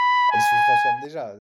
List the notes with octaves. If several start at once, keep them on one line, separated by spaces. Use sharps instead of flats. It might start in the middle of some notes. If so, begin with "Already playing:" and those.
Already playing: B5
G#5